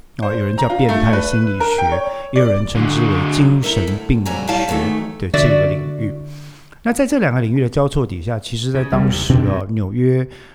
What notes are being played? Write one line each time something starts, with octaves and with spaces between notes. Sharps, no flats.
C5
A#5
F4
A3
B4
A#4
G5
C#5
D5
D3 F#3
D#4 E4 A4 A#4
D2
F2 F#3 G3 A4 G#5 A#5
A2 F#3 G3 E4 F5 A5
G#2 D#3 E3 F#3 A3
D3 F#4 D5 E5
C#3
F#1 G3
D#2 C3
B2 C4 D4
G2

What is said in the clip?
啊，有人叫变态心理学，也有人称之为精神病理学的这个领域。那在这两个领域的交错底下，其实在当时啊，纽约。